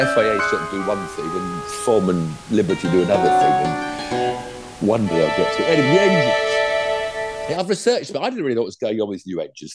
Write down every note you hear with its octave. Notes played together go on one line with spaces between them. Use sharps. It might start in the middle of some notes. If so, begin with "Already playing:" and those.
C#4 D5 E5 G6
G#4 C6 F#6 C#7
G4
G#4
A#4
C4
A#5
F#3
D4
C#5
D4
G5
G#5
B2
A4 D5 E5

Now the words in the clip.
FIA sort of do one thing, and FOM and Liberty do another thing, and wonder they'll get together. Anyway, the engines. Yeah, I've researched, but I didn't really know what was going on with new engines.